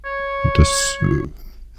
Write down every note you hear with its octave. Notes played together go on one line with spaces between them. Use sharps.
C#5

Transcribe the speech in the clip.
Und das äh,